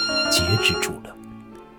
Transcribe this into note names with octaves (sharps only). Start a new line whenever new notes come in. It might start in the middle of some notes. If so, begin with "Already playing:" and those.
Already playing: F6
C#4 D#4
D4 E4
D#4 F4
F4 G4
F#4 G#4
F#4 G#4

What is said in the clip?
截止住了。